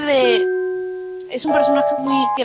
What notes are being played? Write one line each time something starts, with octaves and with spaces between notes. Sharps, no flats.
F#4 G6
D5 E5 G#5
G#5 C6